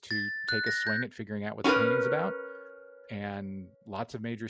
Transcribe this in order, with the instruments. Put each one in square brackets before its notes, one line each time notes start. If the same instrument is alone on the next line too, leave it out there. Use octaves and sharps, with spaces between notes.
[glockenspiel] A6
F#6
A#6
G6
[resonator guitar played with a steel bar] C#4 F4 F#4 A#4 B4